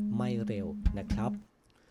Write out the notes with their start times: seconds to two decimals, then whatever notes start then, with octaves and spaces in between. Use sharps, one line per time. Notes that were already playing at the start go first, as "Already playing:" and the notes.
Already playing: G#3
0.86 G#3
1.11 G#3